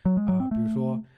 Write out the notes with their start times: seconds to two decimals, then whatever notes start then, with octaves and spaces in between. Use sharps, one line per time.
0.05 F#3
0.17 G#3
0.28 F#3
0.40 C4
0.51 A3